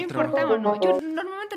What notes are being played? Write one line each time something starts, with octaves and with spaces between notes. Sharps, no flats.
D#4
C#4
A3
G#3
F#3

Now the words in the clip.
importa trabajo- o no? Yo normalmente